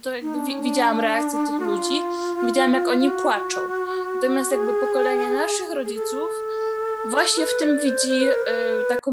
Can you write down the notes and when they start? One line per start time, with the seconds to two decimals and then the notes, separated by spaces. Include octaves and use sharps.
0.22 D#4
0.35 D4
0.49 C#4
0.62 D4
1.60 F#4
1.65 F4
3.00 F4
3.07 F#4
4.51 G#4
5.86 G#4
5.95 A4
7.38 B4
7.62 D5
7.86 C5
8.09 C5
8.21 B4
8.33 A#4
8.45 B4